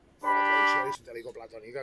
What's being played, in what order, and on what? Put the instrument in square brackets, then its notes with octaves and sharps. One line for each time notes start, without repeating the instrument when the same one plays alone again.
[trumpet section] D4 G4 B5